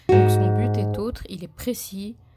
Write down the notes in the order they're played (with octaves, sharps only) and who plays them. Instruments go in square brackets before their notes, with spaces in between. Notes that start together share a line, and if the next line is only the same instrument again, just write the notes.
[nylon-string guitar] G#2 F#4